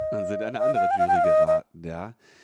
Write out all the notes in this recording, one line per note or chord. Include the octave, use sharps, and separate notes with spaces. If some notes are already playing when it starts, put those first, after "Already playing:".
Already playing: D#5
F5
D#5
F5
G5
F5
G5
F5
D#5
D#5